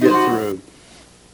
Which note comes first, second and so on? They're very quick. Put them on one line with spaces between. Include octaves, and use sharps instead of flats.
D#4 C5 G3 F#4